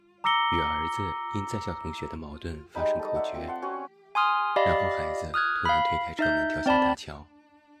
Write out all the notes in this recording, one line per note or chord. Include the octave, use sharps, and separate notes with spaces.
A#5 D6 E6 A#6 C#7 G7
G3 G#3 D#4 B5
A4 D#5
C5 D5 E5 F#5
C4 F4
F#5 A5 C6
C4 C#4 F#4 G#5
G#5 C6 D#6 F6
G4 D5 D#5 F5 B5
D#6 F6 F#6 G#6
F5 B5
D#4 E5 G6
C4 D5 A5 B5